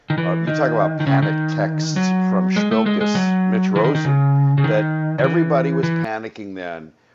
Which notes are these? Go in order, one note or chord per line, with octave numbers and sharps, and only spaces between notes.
D#3
E3
D#3
D#3
C#3
D#3
F#3
G#3
A3
G#3
G#3
F#3
E3
D#3
D#3
C#3
C#3
D#3
D#3
E3
E3